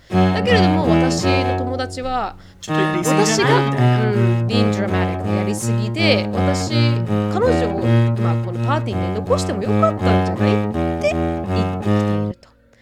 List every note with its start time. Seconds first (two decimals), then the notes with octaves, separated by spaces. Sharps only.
0.11 F#2 F#3
0.48 F#2 F#3
0.84 E2 E3
1.22 F#2 F#3
2.69 D#3
3.05 D#3
3.42 C#3
3.78 B2
4.14 A#2
4.52 G#2
4.89 F#2
5.24 G#2
5.61 A#2
5.99 G#2
6.35 F#2
6.71 A#2
7.08 G#2
7.44 E2
7.82 A#2
8.18 A#2
8.55 A#2
8.91 F#2
9.27 F#2
9.65 G#2
10.02 F#2
10.38 G#2
10.75 E2
11.12 E2
11.48 F#2
11.84 G#2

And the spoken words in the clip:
だけれども、私の友達はちょっとやりすぎじゃない？みたいな。うん、being dramatic やりすぎで私、彼女を、まあ、このパーティーにね残してもよかったんじゃない？って言ってきていると。